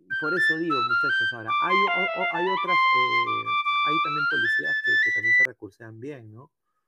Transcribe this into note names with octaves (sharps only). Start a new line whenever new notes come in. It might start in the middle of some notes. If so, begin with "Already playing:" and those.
G6
F6
A6
E6
F6
G6
D6
C6
F5
E5
F5
A5
B5
D6
C6
D6
D6
D6
E6
F6
G6
A6
A6
A6
B6
B6